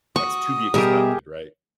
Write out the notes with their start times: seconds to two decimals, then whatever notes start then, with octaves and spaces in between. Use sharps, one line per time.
0.16 F#4 C#6 D#6
0.74 B2 G3 G4 G#4 A#4 E5